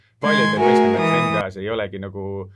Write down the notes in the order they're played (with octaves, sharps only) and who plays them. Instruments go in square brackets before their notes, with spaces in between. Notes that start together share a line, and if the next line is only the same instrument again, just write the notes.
[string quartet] D#3 G#3 C6 G#6
A3 F#4 G#4 A#4 E5 G#5
E3 G#3 D#6